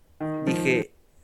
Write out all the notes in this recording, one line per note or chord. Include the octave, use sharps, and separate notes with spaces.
D#3
F3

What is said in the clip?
dije,